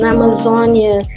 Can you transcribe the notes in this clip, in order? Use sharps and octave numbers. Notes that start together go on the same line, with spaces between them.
D#4
C#3 A3 A#3 C#4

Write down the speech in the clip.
na Amazónia